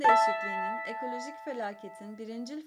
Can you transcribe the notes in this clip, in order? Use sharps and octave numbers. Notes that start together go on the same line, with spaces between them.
E5 A5